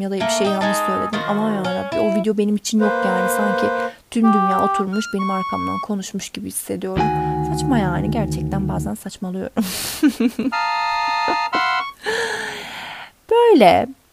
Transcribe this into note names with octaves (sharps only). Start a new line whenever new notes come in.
A3 A#3
D#4 G4
G#3 D#4 A4
D#3 F3 F#4 C5
C#4
E4
A#3 B4 C5
G4
F6
C#6
D2 D#3 F#4 G#5
F5 A5 A#5 D#6 F6
F5 F#5 B5 C6 E6 F6
C#6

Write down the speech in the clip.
ya da bir şey yanlış söyledim. Ama ya Rabbi o video benim için yok yani. Sanki tüm dünya oturmuş benim arkamdan konuşmuş gibi hissediyorum. Saçma yani. Gerçekten bazen saçmalıyorum. Böyle